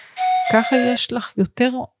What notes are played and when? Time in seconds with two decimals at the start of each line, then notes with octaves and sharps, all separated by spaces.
0.17 F#5
0.44 F5
0.71 C#5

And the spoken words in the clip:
ככה יש לך יותר,